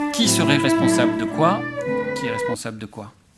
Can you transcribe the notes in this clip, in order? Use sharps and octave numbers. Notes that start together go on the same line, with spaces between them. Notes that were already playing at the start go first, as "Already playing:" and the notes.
Already playing: D4
A2 F#3 C4 E4
A2 F#3 A3 D4
B2 A3 D4 D5
D3 A3 C4 B4